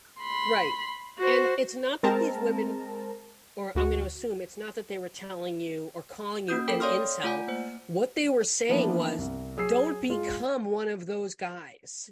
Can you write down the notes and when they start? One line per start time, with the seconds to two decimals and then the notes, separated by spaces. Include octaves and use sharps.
0.20 B5 C6
1.18 F#4 C5
2.03 G#3 C4 A#4 A5 A#5
3.75 D2 F#4
6.48 A#3 C#4 F#4 D#6 G6
6.68 A4 A#4 G5 B5
6.80 C#5 D5 F5 C6 D#6 F6
7.24 A3 F4 D5 F#5 G#5
7.48 A#3 C5
8.69 E3 F3 A#3 B3 D4
9.18 C2
9.57 F#3 G#4 E6 C7
10.09 G#3 F4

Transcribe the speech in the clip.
Right. And it's not that these women, or I'm going to assume it's not that they were telling you or calling you an incel. What they were saying was, don't become one of those guys.